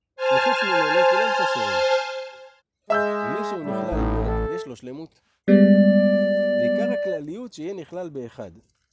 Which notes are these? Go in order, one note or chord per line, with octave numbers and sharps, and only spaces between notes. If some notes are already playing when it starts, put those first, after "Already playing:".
C5 G#5 A5 F6
G#3 G#4 E5 E6 G6
A2 G3
A1 D#4
A4
G3 G#3 B3 D5